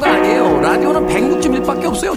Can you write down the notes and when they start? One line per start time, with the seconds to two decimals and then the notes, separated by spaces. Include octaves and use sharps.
0.06 F3 F#3 B3 D#4 F#4